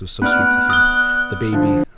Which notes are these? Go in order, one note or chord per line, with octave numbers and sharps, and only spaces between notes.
B3 D5 F6 F#6
D#6 G7
D3 F3